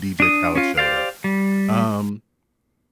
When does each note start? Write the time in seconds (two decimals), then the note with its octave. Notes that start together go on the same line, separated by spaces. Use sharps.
0.20 D4 D#6
0.55 C#4 F4
0.77 G4 C5 D5 F5
1.24 G3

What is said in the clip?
DJ Khaled showed up, um,